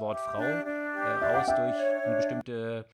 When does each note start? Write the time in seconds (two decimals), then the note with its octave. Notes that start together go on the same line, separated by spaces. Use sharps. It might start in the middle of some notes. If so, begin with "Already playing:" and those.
Already playing: E5
0.10 G4
0.37 D4
0.64 D4
0.92 G4
1.19 D4 E5
1.34 F#5
1.47 D4 E5 G5
1.74 C#5
2.02 D4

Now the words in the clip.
Wort Frau äh, aus durch eine bestimmte.